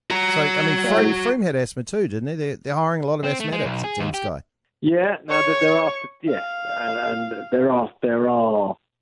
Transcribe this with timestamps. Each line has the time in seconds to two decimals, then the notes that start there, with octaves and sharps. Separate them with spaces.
0.10 F#4 A#5
3.24 C4
3.40 A3
3.52 G#3
3.65 B1
3.84 G#4
4.00 D#2
4.14 G4
5.29 C#5 C#6
6.29 F5